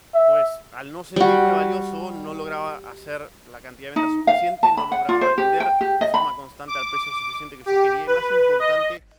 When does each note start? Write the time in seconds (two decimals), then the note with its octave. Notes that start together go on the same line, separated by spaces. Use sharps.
0.15 E5
1.16 G3 F#4
3.96 D#4
4.27 F5
4.63 A5
4.77 B5
4.92 F#5
5.09 F4
5.21 C5
5.38 G4
5.60 G5
5.81 G4
6.01 D#5
6.14 B5
6.67 D6
7.66 G4
8.07 B4
8.59 D#5